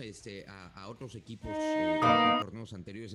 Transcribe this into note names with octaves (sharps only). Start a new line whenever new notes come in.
D#4
A#3 B3 D#6